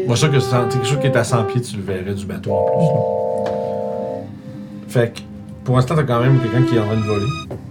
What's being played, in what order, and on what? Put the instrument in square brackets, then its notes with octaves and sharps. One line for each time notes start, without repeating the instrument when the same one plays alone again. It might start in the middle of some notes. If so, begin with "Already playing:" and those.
[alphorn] G4
C4
G4
[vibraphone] A#4 C5 D5 D#5 F5 A5
[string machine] E4
D#6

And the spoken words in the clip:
euh, Moi, je suis sûr que c'est quelque chose qui est à 100 pieds, tu le verrais du bateau en plus. là. Fait que, pour l'instant, t'as quand même quelqu'un qui est en train de voler.